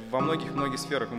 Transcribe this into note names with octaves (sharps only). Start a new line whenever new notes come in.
C#3 E3 G3 C#6 D#6
C#6 D#6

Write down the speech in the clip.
во многих-многих сферах. Мы